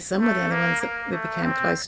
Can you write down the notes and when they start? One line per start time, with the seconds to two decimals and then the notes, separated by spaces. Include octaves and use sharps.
0.21 A3
0.51 A#3
0.81 A#3
1.12 A3
1.43 C4